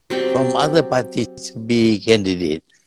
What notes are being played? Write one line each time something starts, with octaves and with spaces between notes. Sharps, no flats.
F#3 C4 G4 D5